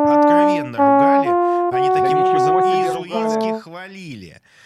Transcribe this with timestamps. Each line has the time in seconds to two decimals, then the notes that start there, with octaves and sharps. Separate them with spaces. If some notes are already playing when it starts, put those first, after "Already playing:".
Already playing: D4
0.78 C#4
1.26 F4
1.73 F#4
3.14 A3